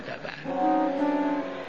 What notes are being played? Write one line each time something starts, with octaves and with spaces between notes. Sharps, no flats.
F#3 C4 C#4
D#4
D4 E5 G#5 A#5
C5